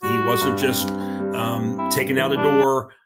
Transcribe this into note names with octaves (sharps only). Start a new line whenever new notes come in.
G3 F#4
G3
G2
C4
G2
C4
G3
C4
G2
C4 E4
G2
E3
G3 D4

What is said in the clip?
He wasn't just um, taking out a door.